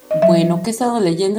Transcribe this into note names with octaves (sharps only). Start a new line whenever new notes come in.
D#5
F#3 E5